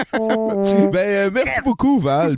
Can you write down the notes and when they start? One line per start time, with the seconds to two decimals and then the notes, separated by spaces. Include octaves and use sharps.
0.16 A3
0.53 G3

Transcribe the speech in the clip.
ben, euh, merci beaucoup, Val.